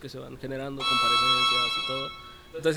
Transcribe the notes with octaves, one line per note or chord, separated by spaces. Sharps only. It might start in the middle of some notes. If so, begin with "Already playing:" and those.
C#6 E6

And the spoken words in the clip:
que se van generando, comparecencias y todo. Entonces